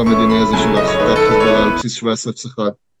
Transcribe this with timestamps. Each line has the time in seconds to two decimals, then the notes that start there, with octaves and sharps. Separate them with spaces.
0.06 E3 A3 C#4 E4 C#6
0.30 B5
0.53 C#3 F#3 A3 E4 G#5
0.77 D#5
0.88 C#5
0.99 D#3 A3 D#4 B4
1.16 A4
1.26 B4
1.31 A4
1.40 C#5
1.47 E3 B3 E4 B4